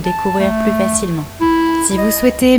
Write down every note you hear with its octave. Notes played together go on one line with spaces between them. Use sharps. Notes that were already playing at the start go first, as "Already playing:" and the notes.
A5
A3
E4
D#5